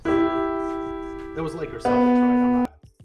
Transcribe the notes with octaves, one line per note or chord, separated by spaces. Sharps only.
E4 G4
B3